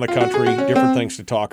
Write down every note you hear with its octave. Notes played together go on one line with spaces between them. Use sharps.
F4
F#4
G#4
F#4
C#4
C4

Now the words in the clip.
the country, different things to talk